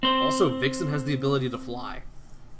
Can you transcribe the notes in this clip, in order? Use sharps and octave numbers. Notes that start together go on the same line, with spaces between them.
C4 C5